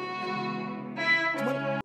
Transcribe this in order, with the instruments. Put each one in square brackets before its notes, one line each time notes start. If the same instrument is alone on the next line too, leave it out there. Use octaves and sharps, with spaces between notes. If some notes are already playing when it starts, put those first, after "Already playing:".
Already playing: [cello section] C#3 E3 G#3 B3 [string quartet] F#4
[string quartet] E4
[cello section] C#3 G#3 E4 [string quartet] C#4